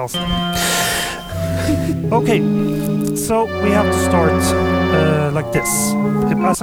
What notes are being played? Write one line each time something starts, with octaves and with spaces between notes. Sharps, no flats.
F3 F4 G7
F#2 C3 E3 E5
D#3 G#3 D4 G#4 D#6
F2 F#3 D5
A#2
G#3 F4
D3
G#4
B3
A#3 C4 F4